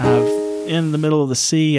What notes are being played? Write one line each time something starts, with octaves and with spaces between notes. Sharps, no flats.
D#4 G#4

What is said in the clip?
I've in the middle of the sea.